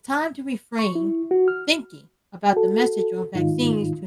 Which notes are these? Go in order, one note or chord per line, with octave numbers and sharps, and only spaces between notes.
C#6
E4
F#4
F6
F#4 A4
G#2 D#3 D#4 F4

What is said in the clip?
time to refrain thinking about the message on vaccines to